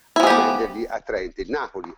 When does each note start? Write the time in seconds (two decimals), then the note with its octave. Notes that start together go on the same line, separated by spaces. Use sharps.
0.16 E4
0.20 F3
0.23 G#4
0.27 G4
0.30 B3